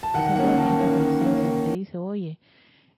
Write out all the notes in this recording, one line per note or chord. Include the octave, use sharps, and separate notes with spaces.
A5
D#3 F#5
A#3 C#4 F#5
D#3 A5
A#3 C#4
D#3
A#3 C#4
D#3